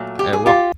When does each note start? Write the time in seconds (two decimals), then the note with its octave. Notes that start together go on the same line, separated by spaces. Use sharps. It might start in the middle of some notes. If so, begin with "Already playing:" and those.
Already playing: A#2 F#3 A3
0.19 G4
0.33 G#4
0.46 F4 G4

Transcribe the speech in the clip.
Eh, Jo